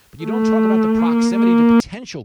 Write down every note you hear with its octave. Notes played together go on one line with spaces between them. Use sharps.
A3
A#3
A#3